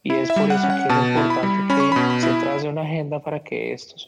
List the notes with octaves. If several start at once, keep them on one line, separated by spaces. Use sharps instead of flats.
E4
E5
G3
F#5
C#4
F#5
B2 A5
E4
B5
G3
C#4 B5
C#6
B2 B5
B5
E4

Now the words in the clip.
Y es por eso que es importante que se trace una agenda para que estos